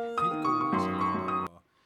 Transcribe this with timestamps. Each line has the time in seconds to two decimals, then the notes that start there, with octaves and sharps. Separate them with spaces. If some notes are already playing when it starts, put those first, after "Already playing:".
Already playing: A#3 F5
0.18 D#6
0.31 D#3
0.44 C#6
0.61 C#6
0.73 F#2 C6
1.01 C#6
1.14 F#2
1.28 D#6